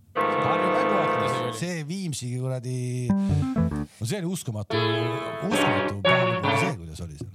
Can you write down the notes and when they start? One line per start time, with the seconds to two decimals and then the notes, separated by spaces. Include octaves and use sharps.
0.15 G#2 D#3 F3 A3 B3
3.10 G3
3.29 F#2 D3
3.42 C4
3.56 F2 E3 A3
3.71 D2
4.70 A3 E4 G#4
5.51 F#2 B2 C#4
6.05 F3 C#5
6.43 C3 A3